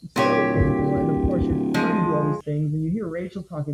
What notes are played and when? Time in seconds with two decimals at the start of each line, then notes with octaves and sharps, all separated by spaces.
0.16 D1 A#2 G4 C#5
1.74 F3 G#3